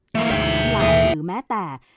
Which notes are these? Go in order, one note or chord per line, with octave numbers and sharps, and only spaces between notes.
A3 A#3
D2 G#2 E5 G5
D#2 A2 E3 G#4